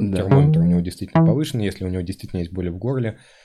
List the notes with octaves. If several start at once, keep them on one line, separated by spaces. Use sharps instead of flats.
C#3
D3
D#3
E3
F3
E3